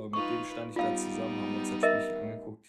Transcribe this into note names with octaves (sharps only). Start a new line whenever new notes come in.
D#4 F4 B4 C#6
G3 B3 D#4 F4 F5
A#4 D#5 E5